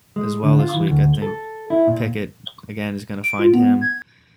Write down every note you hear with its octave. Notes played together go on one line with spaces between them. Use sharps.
G#3
D3
F4
E3
D2
A4
E4
A#2
D7
F4
B3
G#6